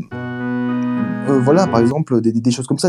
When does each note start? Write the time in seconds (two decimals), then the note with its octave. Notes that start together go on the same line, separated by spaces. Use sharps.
0.11 B2 F#4
0.40 B3
0.68 D#4
0.97 G#3
1.25 F#4
1.54 B3
1.66 C#3
1.74 C3